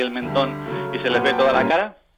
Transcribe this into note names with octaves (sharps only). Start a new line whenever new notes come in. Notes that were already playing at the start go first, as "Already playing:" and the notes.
Already playing: F5 G5
D2 D3 G3
C#3 F#3 A3
A#2 F#3 B3 F#5 G#5
G5 A5
A#2 G3 A#3 C#4 F4 G#5 A#5